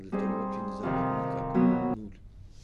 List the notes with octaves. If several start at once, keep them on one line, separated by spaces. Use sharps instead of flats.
G3 C4 D#4 G#4 C5
F2 C3 D#3
B2 F#3 B3